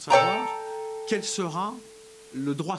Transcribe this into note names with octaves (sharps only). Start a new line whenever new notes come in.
A4 C#5 G5 A#5